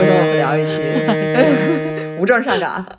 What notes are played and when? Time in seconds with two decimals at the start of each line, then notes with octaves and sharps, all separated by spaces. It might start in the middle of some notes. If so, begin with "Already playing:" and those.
Already playing: D#3
0.49 D#3